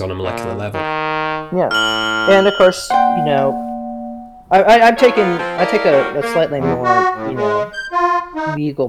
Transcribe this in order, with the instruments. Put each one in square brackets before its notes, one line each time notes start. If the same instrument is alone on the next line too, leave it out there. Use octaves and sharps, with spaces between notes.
[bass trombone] A#2
D#3
[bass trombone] A2 [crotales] F6 F#7
[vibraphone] A#3 D5 [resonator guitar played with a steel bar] C5 G5 [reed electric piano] F#5
[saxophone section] D2 D4 E4 F4 C#5
G3 A#3 B3 F4
F3 C4
E4 A4 A#4 D5 D#5 F5
A2 D#3 F#3 G3 A#3
A#3
[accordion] E2
F#4
A2
G#3
G6
F4
D#4